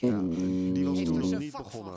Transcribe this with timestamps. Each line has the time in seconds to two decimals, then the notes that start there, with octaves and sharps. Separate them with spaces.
0.03 B2
0.12 G#2
0.19 F#2
0.28 E2
0.37 F#2
1.04 E2
1.22 F#2